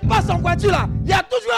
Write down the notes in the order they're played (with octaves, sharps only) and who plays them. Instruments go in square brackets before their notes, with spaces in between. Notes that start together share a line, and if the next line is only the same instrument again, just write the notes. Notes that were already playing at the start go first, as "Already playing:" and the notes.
[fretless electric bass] A1 D2 G#2 C3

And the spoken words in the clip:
passes en voiture là, il y a toujours